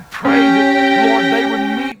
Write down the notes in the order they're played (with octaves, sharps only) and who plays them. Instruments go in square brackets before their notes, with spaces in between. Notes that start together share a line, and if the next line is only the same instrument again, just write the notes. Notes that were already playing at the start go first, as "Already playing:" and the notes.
[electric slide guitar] C#4 [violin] G4 A#6 [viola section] G5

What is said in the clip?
pray that, Lord, they would meet